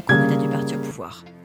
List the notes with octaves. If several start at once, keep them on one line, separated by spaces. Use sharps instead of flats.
C#3 G3 A#3 G#6